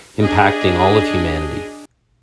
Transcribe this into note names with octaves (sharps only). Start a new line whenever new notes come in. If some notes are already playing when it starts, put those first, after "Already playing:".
D4 G#4 D#5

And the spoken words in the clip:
impacting all of humanity.